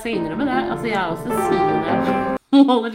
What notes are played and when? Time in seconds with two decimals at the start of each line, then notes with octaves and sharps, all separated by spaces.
0.13 D2 D#4
0.33 D2
0.52 D2 F4
0.71 D3
0.91 A3
1.10 D3
1.30 A1 A4
1.37 G4
1.44 F4
1.49 D#3 G4
1.68 A1 G4
1.88 A1 C4
2.07 G3 C4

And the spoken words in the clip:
skal innrømme det. altså Jeg også sier jo når jeg måler